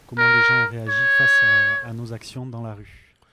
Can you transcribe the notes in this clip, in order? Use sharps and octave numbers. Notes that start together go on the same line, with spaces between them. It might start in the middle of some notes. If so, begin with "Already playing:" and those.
A#4
C#5